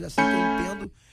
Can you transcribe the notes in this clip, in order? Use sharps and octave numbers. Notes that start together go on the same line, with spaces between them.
A3 C#4 G#5 B5 G6 C#7